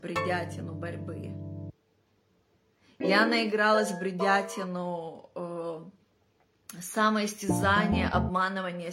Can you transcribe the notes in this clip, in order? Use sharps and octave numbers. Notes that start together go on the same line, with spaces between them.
G2 D3 E3 A4 C5 C#6
C4 D#4 E4 G4 B4 C#5
B4 C5 F5 A5 G#6
A#4 E5 B5 C6 D6
A#2 F3 D4
F#2
F3 G3
E2 F3 A3 C4
D#2 C3 A3